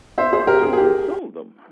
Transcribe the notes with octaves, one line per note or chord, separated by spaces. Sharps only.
C5 E5
G#4 C5
G4 A#4
G#4
G#4
G4